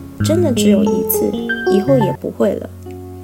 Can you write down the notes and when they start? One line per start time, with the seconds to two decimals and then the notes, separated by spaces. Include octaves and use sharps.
0.20 G#2
0.57 G#3
0.86 A4
1.14 G#4
1.33 A#3
1.49 G6
1.67 F#4
1.88 C#3
2.01 A5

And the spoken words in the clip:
真的只有一次，以后也不会了。